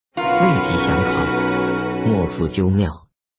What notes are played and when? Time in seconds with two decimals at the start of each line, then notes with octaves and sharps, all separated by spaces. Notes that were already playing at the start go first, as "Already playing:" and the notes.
0.17 B1 C#4 F4 F#4 A#4 B4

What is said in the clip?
未及详考，莫复究妙。